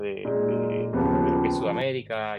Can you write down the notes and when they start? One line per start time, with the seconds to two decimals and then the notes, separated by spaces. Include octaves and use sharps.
0.25 A#2 G#3 D#4
0.93 D#2 C#3 F3 B3 F4
1.65 F3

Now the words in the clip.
de, lo que es Sudamérica